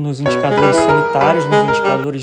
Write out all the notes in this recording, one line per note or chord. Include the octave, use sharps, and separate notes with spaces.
B2 C#5
G#3
G3 B4
E3
G#4
A#4
G3 B4
G#3
A#4
G3